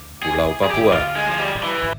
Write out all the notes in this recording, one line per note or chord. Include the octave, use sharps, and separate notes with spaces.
G#4
G#4
G4
F4
G#3
F3
G3
E3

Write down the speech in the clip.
Pulau Papua.